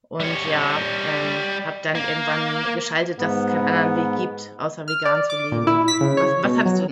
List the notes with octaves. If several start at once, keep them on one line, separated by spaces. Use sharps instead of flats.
G3 C#5
A#3
G#2 B3
F6
D5
D6
A#2
E4
B6
C#3
C#5
B2
F#3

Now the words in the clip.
Und ja, ähm, habe dann irgendwann geschaltet, dass es keinen anderen Weg gibt, außer vegan zu leben. Was, was hattest du?